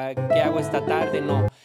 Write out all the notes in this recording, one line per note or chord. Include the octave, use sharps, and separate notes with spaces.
C3
E5
E4
D3
A4
F#4
C5
G4
G#2